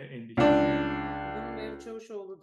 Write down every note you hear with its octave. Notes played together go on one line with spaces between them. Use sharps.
C#2 D4